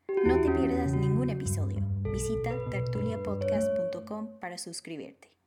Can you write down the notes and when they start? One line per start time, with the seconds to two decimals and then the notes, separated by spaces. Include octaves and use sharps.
0.09 G4
0.17 F#4
0.25 E2 E4
0.48 C#4
0.56 E2
0.85 C#3
0.93 F#4
1.15 F#3
1.46 G2
1.76 G2
2.05 B1 A4
2.35 B1
2.51 B4
2.66 B2
2.95 G2 B4
3.26 G2
3.41 C#5
3.55 A3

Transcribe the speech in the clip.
No te pierdas ningún episodio. Visita tertuliapodcast.com para suscribirte.